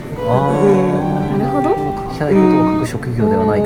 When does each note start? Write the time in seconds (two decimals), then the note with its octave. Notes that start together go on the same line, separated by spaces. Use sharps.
0.16 B4
0.51 C#5
0.99 G5
1.36 G4
2.33 D#4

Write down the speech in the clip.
あうん。あなるほど。書きたいことを書く職業ではないうん。